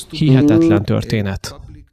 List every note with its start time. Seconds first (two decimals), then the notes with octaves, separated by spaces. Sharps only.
0.27 C3
0.40 D3
0.51 E3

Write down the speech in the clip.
Hihetetlen történet.